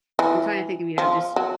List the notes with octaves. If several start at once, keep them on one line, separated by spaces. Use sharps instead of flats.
E3
F3
F#3